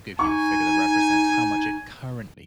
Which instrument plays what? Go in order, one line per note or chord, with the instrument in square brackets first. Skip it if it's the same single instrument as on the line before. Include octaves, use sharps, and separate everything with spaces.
[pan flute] D#4 [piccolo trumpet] G#5 [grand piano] C#6